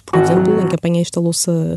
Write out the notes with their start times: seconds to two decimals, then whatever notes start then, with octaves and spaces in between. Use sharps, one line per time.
0.13 G#1 F#4
0.37 F#3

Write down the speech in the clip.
Por exemplo, em campanha instalou-se